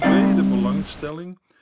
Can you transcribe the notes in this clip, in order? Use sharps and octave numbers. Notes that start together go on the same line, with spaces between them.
G3 C4 D#4 D5 F5